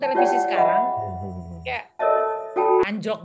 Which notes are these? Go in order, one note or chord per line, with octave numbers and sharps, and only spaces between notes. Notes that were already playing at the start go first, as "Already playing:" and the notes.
A5
F4 G4 C#5 D5 F#5 G5
G#4 D#5 E5 F#5 B5
A4 A#4 C#5 D#5 E5 A5
F#4 A4 G5 A5 B5